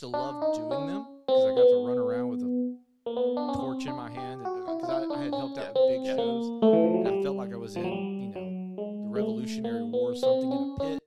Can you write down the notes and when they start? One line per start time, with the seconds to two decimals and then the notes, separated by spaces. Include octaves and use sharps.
0.14 D4
0.42 D#4
0.71 C#4
1.28 C4
1.57 B3
3.06 A#3
3.17 B3
3.37 D4
3.49 C#4
3.59 C4
3.88 D4
4.17 G4
4.45 F#4
4.68 E4
4.83 F4
4.89 E4
5.10 D4
5.33 C#4
5.76 C4
6.18 A#3
6.62 A3
6.73 E3
6.84 F3
6.94 F#3
7.06 G3
7.76 F3
7.84 F#3
7.92 G3
8.36 F#3
8.78 G#3
9.15 G#3
9.22 A3
9.64 A#3
9.93 B3
10.23 C4
10.51 C#4
10.80 C#4